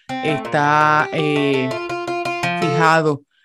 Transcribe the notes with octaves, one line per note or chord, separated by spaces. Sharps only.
C4
A3
A#2
A#2
A#2
G4
G4
A3
A3
F4
F4
F4
F4
F3
A4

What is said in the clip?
está eh, fijado